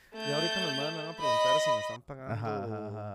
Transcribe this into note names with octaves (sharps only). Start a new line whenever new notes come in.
A3 G6
D#5 B5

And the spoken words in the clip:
ya ahorita los madres me van a preguntar si me están pagando Ajá, o, ajá,